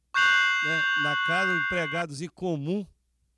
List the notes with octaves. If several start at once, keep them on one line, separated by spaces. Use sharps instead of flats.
C#6 F#6 G6 C7 F7 F#7